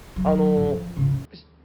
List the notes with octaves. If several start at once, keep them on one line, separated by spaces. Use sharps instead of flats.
F#3
F3
C#3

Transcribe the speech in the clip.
あの、し